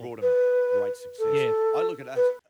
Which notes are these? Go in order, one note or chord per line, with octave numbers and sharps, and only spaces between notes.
B4
A4
B4